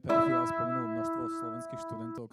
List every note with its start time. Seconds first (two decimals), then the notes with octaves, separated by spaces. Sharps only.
0.09 E4 E5